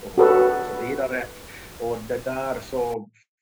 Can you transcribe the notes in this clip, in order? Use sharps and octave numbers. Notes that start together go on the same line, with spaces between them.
F#4 A4 B4